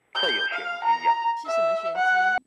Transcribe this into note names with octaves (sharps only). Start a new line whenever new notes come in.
G6
F5
A#5
E5
F#5